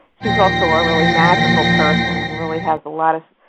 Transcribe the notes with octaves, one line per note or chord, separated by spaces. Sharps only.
D#2 A#2 F3 G5 A#6 C7